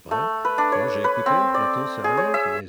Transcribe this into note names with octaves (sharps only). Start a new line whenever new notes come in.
A3
B4
D4
C#5
B4
C4
D5
G#4
C#5
E5